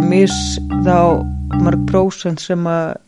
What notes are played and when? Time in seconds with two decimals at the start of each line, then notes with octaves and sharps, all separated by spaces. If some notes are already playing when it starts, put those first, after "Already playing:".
Already playing: C3 G3 D4
0.30 D2
0.70 C3 G3 D4
1.10 D2
1.51 C3 G3 D4